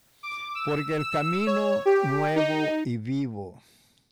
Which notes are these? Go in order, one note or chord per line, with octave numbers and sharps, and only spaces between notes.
D6
E6
E6
C#5
G4
D#4